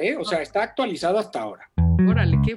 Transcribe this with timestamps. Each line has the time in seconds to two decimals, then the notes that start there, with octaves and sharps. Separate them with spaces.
1.78 E2
1.99 F#3
2.12 F1
2.32 C#2